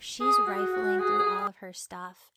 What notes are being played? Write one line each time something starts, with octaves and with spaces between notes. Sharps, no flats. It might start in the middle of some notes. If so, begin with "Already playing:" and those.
G#4
F#4
F#4
G#4
G#4